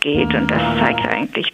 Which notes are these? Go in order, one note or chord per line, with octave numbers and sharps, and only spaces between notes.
D#2 A3 A#3 D4
A#2 E3